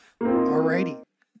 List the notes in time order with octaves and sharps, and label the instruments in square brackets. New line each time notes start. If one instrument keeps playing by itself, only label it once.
[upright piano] A#3
C4
F4
D#4